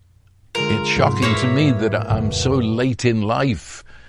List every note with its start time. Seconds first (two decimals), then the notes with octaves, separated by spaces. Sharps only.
0.55 D3 G#3 F4 A#4
0.96 G#2 C3 F#3 A3 C6
1.22 A2 A#3 E4 B4 C#5 A#6 C7
2.10 D1 F#2 B2 A3 F#4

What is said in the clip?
it's shocking to me that I'm so late in life